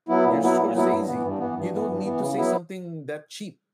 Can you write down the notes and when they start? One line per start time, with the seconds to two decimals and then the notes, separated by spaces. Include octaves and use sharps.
0.09 F#3 B3 E4
0.25 A#2
0.41 F#3 B3 E4
0.58 A#2
0.74 F#3 B3 E4
0.90 G2
1.06 E3 B3
1.23 G2
1.38 E3 B3
1.55 G2
1.71 E3 B3
1.87 G2
2.04 E3 B3
2.19 C#3
2.36 F#3 B3 E4